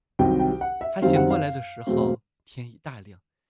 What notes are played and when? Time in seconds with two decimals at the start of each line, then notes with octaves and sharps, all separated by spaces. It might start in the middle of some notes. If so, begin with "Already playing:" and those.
0.19 C2 C3 D#3 F#3 G5
0.39 G5
0.61 F#5
0.81 E5
1.02 F#2 D#3 G3 C4 F5
1.16 F#5
1.30 F5
1.87 E2 B2 F#3 A3 C4